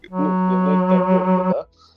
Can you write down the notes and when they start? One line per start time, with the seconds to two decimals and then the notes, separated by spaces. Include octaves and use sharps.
0.10 F#3